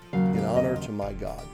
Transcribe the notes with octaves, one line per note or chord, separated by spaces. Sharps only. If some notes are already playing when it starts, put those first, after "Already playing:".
D#2 C#3 F#3 F5
F5
D#5